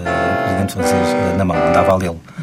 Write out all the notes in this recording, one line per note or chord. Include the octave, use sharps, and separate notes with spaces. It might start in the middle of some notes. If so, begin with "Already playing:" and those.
C3 E3 A3 C#4 F4
D#3 G3 B3
C3 E3 G3 B3 D4